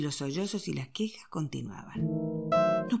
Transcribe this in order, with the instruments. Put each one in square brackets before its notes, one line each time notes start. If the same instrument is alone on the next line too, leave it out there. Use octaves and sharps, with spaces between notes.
[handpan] D#3 E3 A3
[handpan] F#3 C5 [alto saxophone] E5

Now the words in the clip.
los sollozos y las quejas continuaban. No